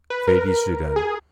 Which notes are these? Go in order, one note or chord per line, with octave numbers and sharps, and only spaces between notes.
B4
A#4
G#4